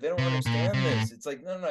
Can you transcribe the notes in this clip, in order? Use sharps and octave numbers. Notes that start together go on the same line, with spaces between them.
C3
A#2
C3
A2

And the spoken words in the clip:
They don't understand this. It's like, no, no, no.